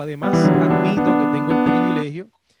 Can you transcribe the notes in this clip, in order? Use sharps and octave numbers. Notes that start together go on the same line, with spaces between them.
G3 B3
E3 G3
D3 F#3
D3 F#3
B3 D4
B3 D4
B3 D4
B3 D4
B3 D4